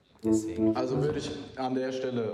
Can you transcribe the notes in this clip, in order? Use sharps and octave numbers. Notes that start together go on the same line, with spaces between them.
A2 A3 E4
A2 A3 E4
D3 B3 F#4